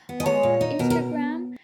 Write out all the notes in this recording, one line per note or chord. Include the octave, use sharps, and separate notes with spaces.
B3
D#5
G#3 C#5
A#2
D#4
B2 A#4
A#4